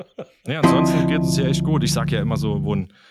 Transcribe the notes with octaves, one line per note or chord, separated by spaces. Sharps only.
D2 F3 C4 E4 D#5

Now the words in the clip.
Nee, ansonsten geht es ja echt gut. Ich sag ja immer so, wo, ein,